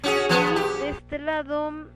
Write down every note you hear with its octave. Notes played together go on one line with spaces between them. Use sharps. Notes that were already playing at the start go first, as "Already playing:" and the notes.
C#4 F#4 G#4
F3 B3
G4